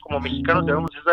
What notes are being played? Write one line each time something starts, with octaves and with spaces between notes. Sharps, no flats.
E2
C#3
E3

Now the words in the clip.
como mexicanos debemos